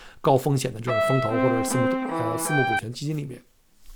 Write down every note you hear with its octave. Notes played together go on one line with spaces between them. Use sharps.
E5
C4
C4
E3
G5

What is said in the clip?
高风险的这种风投或者私募呃私募股权基金里面。